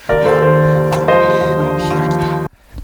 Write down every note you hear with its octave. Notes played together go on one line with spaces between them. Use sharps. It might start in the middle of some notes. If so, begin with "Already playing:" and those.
D#2 A#4 D5
D#2 A4 C5
D#3 A4 C5
D#3
D#2
D#2
F3 C5 D#5
D#2
D#2
D3
F3
D#2
F3